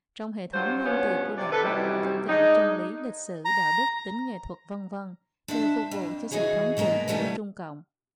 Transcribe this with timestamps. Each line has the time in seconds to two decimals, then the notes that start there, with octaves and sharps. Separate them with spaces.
0.54 G2 F#3 F4 C5
0.85 G2 B2 F3 B3 C#4
1.38 C3 D5
1.52 A4 B4
1.64 F#2 C3 D#3 E3 G3
2.28 G#3 D4 D#4
3.45 A#5
5.48 D4 C5 E5
5.91 F2
6.31 E3 D#4 F#4 G#4 C#5
6.77 B2 G#3 A#3 B3 A#5
7.08 E3 G3 A3 B3 C#4